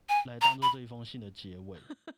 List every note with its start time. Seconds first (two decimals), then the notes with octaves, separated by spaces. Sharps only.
0.09 G#5
0.42 A#5
0.63 B5